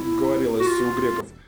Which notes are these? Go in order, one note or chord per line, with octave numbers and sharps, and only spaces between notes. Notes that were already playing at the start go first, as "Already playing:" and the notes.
Already playing: E4
F#4
F4